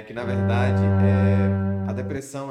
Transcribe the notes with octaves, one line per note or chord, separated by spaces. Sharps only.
G2 G3